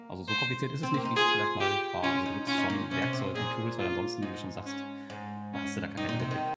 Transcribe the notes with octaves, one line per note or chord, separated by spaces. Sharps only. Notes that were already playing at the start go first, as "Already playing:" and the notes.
Already playing: A#3
C5
C4
A#3
D#4
F4 G#4
G4
C#4 F4
D#4
C#4 F4
D#4
A#3
C3 C#4
C3
C3
A#2 G#4
F4
G#2 D#4
C#4
G#2
C#4
G2 D#4
A#2
C3
D#3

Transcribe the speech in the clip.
Also so kompliziert ist es nicht, wie es vielleicht mal war. Also da gibt es schon Werkzeug und Tools, weil ansonsten, wie du schon sagst, hast du da gar keinen Überblick.